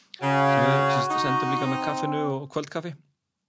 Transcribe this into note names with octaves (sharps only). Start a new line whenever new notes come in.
C#3 F#4
D#4
C4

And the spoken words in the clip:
sem við sérst, sendum líka með kaffinu og kvöldkaffi.